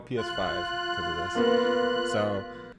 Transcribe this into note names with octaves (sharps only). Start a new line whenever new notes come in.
F4 F#6
A#3 B3